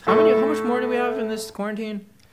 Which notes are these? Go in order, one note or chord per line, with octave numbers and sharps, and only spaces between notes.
A2 E4 A4 C#6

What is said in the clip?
How many? How much more do we have in this quarantine?